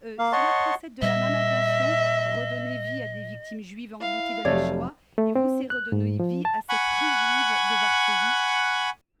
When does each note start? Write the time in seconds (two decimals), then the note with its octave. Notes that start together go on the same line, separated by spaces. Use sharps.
0.19 A#3 F5
0.32 C#5 D#5 F#5 A5 C6 C#6
1.02 A#2 G3 D#5 E5
4.01 E4 F5
4.45 F1 F#3 A3 G4 C#5 D5
5.18 A3
5.35 C4
5.70 F#6
5.92 G#2
6.20 F3
6.45 A5
6.69 F#5 G#5 B5 C#6 F#6